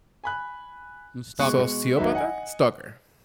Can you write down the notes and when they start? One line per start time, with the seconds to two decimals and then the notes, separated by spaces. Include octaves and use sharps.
0.24 G#5 B5 F#6
1.39 B2 G#3 C#6 F#6 C#7
1.97 G#1 F#3 D#4 B4 E5
2.13 D#5 F#5 G#5